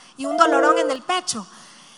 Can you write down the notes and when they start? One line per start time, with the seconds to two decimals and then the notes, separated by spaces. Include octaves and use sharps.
0.24 E5
0.31 F5
0.38 E4
0.45 A#4
0.52 C5